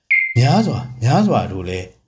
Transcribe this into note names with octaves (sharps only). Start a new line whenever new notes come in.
C7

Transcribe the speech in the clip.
များစွာများစွာတို့လည်း